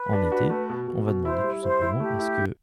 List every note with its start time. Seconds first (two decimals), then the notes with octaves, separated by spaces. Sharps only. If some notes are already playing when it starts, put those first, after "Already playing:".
Already playing: B4
0.13 D4
0.32 F#4
0.50 A3
0.69 B2
0.88 B2
1.06 B2
1.25 E4 C5
1.43 G3
1.62 E4 C5
1.82 E4
1.99 A3 G4
2.19 E4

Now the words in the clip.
en été, on va demander tout simplement à ce que